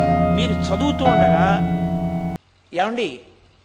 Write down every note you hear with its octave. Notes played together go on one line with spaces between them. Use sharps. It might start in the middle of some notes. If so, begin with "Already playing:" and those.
Already playing: E2 C#3 F3 D#5 F5
F2 C#3 E3 E5 F#5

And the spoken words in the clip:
మీరు చదువుతూ ఉండగా ఏమండి?